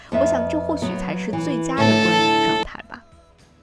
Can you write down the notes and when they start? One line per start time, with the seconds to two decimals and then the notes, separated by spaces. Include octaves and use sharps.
0.12 F2 B3 E5
0.82 F#3 B3
1.33 E3
1.78 A2 D3 A4